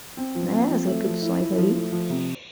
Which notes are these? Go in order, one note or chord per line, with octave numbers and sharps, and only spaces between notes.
C4
F3
C4
F3
A3
F3
E4
E4
F3
A3
F3
C3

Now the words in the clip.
né? As repetições aí.